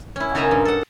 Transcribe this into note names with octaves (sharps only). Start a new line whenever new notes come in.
C#4 E4
C#3 D#4 A#4 E5 G#5 A#5
G2
A4 F#5